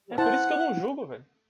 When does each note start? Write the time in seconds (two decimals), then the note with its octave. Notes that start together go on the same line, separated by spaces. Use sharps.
0.18 E4 C5 F#5 A5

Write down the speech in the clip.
É por isso que eu não julgo, velho.